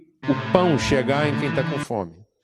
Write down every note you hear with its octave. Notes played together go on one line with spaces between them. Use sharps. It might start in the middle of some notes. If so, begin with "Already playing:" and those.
C3
A2
C3
A2
D3
E3
E3
D3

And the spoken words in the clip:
o pão chegar em quem está com fome.